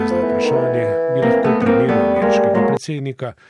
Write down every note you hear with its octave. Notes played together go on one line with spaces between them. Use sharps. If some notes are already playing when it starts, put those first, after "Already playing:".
Already playing: A3 B3
F3
E3
D#3
E3
A#3 C4
A3 B3
B3
A#3 C4
G3 A3 B3
B3
G3 G#3 A#3
F#3 G#3 A#3